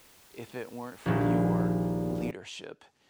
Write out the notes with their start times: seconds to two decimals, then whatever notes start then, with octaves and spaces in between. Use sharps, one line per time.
1.06 D#1 A#1